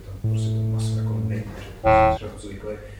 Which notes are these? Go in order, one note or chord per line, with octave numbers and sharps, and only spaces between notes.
A2
D#1 A2